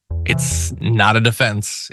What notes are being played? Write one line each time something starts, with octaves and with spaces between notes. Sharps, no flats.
E2
C3 E3
E2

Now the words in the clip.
It's not a defense.